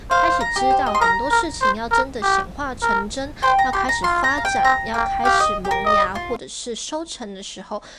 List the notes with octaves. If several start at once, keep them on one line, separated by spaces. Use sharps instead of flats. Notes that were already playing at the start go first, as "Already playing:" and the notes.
C5 F5
A#5
G4
C5
D#5
C6
A#4 A#5
A#4
C5
A#4
G4
A#4
C5 G5
A#5
G4 C6
A#5
F4 C6
A#5
F5
G5
C4 A#5
A#3 G5
G4 F5
D#5
G4
A#4
D#5
F4